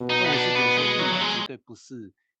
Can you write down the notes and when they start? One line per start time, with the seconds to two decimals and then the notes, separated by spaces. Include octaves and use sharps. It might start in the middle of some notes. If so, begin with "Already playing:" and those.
Already playing: B2
0.10 D#4
0.25 B3
0.33 D4
0.55 B3
0.77 G#3
0.99 F#3
1.13 F#3
1.21 G#3